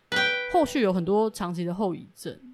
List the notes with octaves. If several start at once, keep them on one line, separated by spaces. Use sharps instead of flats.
B4 G5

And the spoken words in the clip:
后续有很多长期的后遗症。